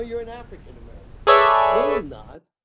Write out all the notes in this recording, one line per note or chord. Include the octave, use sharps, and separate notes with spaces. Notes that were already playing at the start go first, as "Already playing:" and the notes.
G#4 A4 B4 C#5 D5 E5